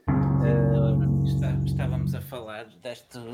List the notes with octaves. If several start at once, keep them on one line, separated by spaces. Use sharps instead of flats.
C#2 F#2 C#3 C4